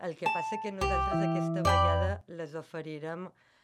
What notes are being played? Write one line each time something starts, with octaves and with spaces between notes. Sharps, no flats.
A5
C2 G4
E3 E4 E5
F2 D5 G5 B5